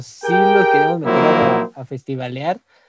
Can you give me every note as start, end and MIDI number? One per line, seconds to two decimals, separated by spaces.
0.24 0.91 67
0.24 0.91 68
0.24 0.91 70
0.24 0.91 79
1.05 1.62 53
1.05 1.62 54
1.05 1.62 58
1.05 1.62 60
1.05 1.62 63
1.05 1.62 64